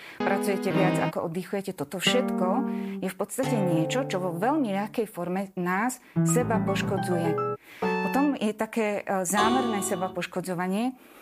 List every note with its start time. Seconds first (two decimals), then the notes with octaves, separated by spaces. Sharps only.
0.20 G#3 B3 G#4
0.70 D#3 E3 G3 C4 D#4
2.07 G3 A#3
3.43 D3 A3 C4 C5
6.16 E3
6.28 D#6
6.41 A1
6.53 G3
6.68 C#6
6.82 B2
6.97 G5
7.11 D5
7.24 G#4
7.38 E6
7.82 F#3 A4 A5
9.37 A1 F#4 G4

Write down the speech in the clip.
pracujete viac ako oddychujete. Toto všetko je v podstate niečo, čo vo veľmi ľahkej forme nás seba poškodzuje. Potom je také e, zámerné seba poškodzovanie.